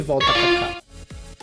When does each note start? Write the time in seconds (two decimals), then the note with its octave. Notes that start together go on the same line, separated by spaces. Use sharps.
0.21 C#5
0.28 D5
0.35 F4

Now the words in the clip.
volta a Kaká?